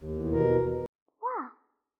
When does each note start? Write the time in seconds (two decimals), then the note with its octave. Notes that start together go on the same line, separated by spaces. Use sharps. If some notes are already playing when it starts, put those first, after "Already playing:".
Already playing: D#2
0.08 E2
0.26 B2
0.32 A#4